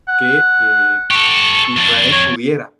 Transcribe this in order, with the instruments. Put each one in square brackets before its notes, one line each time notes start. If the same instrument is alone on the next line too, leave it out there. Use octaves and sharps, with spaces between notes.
[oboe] F#5
[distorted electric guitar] G4 A4 [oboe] C#6
[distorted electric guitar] F2 D4
[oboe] C#5